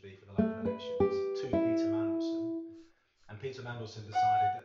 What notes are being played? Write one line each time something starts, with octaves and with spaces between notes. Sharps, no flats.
A3
B4
G4
E4
F#5